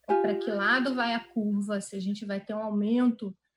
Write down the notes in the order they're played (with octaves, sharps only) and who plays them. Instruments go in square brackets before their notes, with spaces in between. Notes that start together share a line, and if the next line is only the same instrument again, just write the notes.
[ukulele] F4 G4 G#5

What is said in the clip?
para que lado vai a curva, se a gente vai ter um aumento